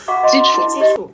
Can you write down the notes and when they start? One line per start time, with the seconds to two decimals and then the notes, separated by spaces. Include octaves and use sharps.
0.08 F#4 F5 F#5 A#5 C#6 D6
0.23 D#5 A#5 C6
0.41 C6
0.54 E4
0.68 E4
0.80 G4 D#5